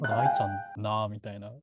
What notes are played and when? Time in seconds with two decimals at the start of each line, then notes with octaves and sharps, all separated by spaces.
0.04 F#6
0.11 F5
0.18 G#5
0.26 G5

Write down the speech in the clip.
大ちゃんなみたいな。